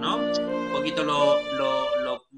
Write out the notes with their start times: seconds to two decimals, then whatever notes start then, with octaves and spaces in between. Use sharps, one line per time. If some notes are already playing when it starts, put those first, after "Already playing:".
Already playing: F3 A#3 D4
0.11 D5
0.47 C5
1.19 D5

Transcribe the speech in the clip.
¿no? Un poquito lo, lo, lo,